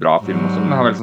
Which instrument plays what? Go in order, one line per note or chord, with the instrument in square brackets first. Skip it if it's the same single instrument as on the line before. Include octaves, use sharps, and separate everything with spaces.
[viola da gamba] G#2 F#3 G3